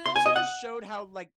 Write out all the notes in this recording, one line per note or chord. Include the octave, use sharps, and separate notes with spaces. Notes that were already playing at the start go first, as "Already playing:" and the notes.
C6
G#5
D#5
F#5